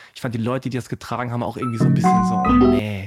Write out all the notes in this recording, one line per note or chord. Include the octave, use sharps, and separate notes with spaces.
E6
C#3 F3 A3 D#4
F#3 F#5 C6
A#1 A3 B3 D#6 B6
B3 F#4 G4 E5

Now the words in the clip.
ich fand die Leute, die das getragen haben, auch irgendwie so ein bisschen so, oh nee.